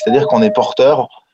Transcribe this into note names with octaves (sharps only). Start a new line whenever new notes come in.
D#5
F#5
A4
D#5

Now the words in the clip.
C'est-à-dire qu'on est porteur